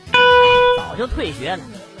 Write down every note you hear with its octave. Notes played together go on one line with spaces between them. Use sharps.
B4